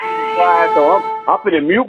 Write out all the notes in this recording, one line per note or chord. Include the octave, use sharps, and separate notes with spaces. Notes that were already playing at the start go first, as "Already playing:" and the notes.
Already playing: A4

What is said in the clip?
being quiet. So I'm I'm gonna mute